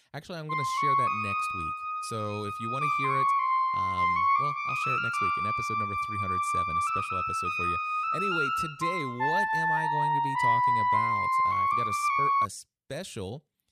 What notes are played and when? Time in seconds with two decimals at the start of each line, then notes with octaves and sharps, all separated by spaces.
0.49 C6
0.77 C#6
1.07 D#6
2.81 D6
3.04 C6
3.10 C#6
3.39 C6
3.97 C6
4.16 C#6
4.36 D6
4.55 D6
4.69 D#6
4.84 E6
4.98 F6
5.14 D6
6.87 E6
6.98 D#6
7.10 E6
7.45 D#6
8.03 E6
8.18 E6
8.32 F6
8.47 E6
8.81 C6
9.20 A5
9.49 A5
9.77 A#5
10.35 B5
10.94 C6
11.52 C#6
11.71 D6
11.90 D6
12.03 D6
12.10 C#6